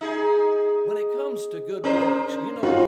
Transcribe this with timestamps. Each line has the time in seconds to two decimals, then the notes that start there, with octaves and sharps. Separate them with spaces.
0.01 D#4 G#4
1.84 C#4 D4 A#4 C5
2.63 C4 D#4 F4 F#4